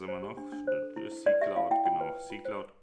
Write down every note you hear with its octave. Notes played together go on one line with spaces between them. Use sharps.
C5
G4
D4
D4
C5
A4
E4
E4
B4 D5
G4 E5
E4 F5
E4 G5
F4 G5
B4
B4
F4
C5